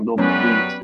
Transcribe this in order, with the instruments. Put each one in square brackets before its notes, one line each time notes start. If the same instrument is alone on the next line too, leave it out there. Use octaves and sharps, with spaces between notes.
[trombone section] F#2 [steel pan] F#3 B3 C#4 [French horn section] G3 B4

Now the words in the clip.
удобно вывести,